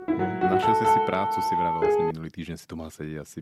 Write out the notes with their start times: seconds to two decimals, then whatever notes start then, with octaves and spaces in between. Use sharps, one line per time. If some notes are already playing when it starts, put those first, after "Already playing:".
Already playing: F#4
0.08 E4
0.19 F#3
0.41 F#4
0.52 F#4
0.62 A4
0.85 A4
1.82 G#4